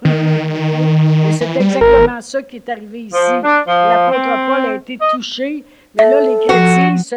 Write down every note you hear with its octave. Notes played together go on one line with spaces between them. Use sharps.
D#3
E3
G3
G#1 A#4
F3
D4
F3
C4
D#5
A4 E5
F3 F#4